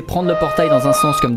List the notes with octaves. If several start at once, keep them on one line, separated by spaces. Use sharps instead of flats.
D#5
D#6